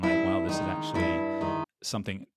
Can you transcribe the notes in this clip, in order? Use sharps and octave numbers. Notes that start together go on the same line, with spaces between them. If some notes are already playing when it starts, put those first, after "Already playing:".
G2 E4
D#3 G#3 D#4
G2 E4
D#3 G#3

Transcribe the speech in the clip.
like, wow, this is actually something.